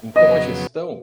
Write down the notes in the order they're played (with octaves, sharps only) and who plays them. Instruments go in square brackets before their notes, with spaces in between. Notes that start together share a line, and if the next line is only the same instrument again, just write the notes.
[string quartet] F2 C#3 F#3 B3 [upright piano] D#5